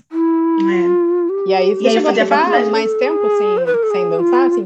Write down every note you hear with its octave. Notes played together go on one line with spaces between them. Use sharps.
E4
F4
G4
G#4
A4
G#4
C5
B4
A#4
A4
G#4
F4
F4